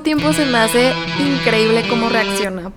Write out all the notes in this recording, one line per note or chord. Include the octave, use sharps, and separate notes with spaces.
E3
E3
E3
F#3
E3
G3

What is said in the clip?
tiempo se me hace increíble cómo reacciona,